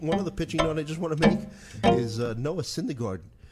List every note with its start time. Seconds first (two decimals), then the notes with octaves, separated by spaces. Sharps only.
0.12 G3
0.59 F#4 D5 E5 B5 C6
1.23 D2 G3 G#3 D4 G#5 A5
1.84 G3 A#3 F4